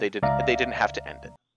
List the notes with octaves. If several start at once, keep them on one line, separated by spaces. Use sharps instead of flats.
C#2 D5 E5 F5 A#5